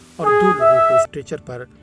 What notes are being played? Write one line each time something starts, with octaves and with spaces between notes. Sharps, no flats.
G#4
E5